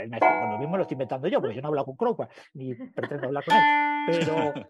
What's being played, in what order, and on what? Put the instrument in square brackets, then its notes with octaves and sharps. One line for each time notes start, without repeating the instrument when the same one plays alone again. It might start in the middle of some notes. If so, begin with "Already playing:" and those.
[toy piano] D#4 B4 E5 F#5 G#5 A#5
[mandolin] D4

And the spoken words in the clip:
bueno, lo mismo lo estoy inventando yo, porque yo no he hablado con Cropa, ni pretendo hablar con él. Pero